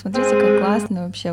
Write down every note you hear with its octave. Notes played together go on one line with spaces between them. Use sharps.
G#3 C4